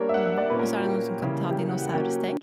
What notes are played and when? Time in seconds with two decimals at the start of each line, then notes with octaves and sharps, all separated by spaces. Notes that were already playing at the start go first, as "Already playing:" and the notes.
Already playing: G3 A#3 D4 A#4 C#5
0.09 E5
0.14 F#5
0.26 E5
0.38 D5
0.50 A#2 A#3 C#4 B4
0.59 A#4
0.77 F#4
0.85 G4
1.22 C#3 E3 G3 A#3 E4
1.51 G4
1.58 A#4
1.69 F#5
1.82 F#5
1.93 F#3 A#3 C#4 G5